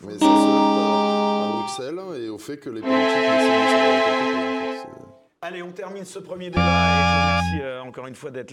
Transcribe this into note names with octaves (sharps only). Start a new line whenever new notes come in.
G#3 C#4 D#4 G4 A#5
C4 A4 E5 G#5
F2 D5 F5 G#5 D6